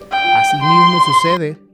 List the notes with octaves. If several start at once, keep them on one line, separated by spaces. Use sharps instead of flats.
G5
C6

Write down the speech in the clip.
Asimismo sucede